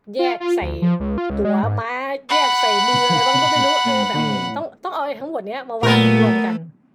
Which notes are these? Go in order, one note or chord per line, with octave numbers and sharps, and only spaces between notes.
F4
F4
D2
F3
C#2
F4
C#2
G#3
G#2
F#5 B5
A#2 A3 B3 A#4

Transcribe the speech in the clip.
แยกใส่ตั๋วม้าแยกใส่มืออะไรบ้างก็ไม่รู้เออแบบอืมต้องต้องเอาไอ้ทั้งหมดเนี้ยมาวางรวมกัน